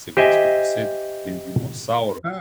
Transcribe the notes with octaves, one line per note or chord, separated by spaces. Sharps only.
G4 C5 D#5 E5 G#5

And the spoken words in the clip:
segurança que você, meio dinossauro.